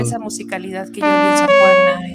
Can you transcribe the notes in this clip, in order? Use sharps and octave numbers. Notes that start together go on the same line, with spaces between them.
D4
C#5